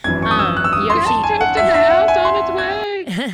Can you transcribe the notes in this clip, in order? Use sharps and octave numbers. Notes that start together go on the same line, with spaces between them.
G#1 F#2 E3 G#6
C#6
D#6
E6
F#6
E6
D#6
C6
A5
G#5
F#5
E5
E5
F#5
G#5
C6
G#6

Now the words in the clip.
Um, Yoshi. Guest toast in the house on its way.